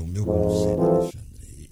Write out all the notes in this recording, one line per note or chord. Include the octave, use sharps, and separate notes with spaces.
F2 G#2
E3 F3 G3 C4 F4 A4